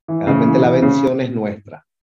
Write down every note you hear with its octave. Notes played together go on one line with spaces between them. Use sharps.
E3
C#3
E3
C#3
C#3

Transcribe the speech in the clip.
Realmente la bendición es nuestra.